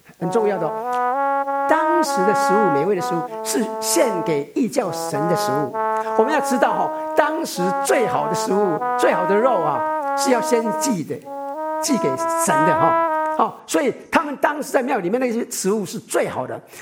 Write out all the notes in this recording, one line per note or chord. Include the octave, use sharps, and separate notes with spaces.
F#3
A3
B3
C#4
C#4
D#4
C#4
B3
A3
A3
E3
G#3
A3
A3
C#4
D#4
C#4
B3
A3
G#3
B3
D#4
E4
D#4
C#4
D#4
D#4
C#4
D#4
E4
E4
D#4
E4
D#4